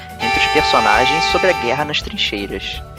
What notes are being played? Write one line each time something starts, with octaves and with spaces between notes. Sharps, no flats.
G4 A4